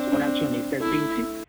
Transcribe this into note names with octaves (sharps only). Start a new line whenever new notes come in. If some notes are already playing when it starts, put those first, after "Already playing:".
Already playing: C4 D4
C4
A3 E4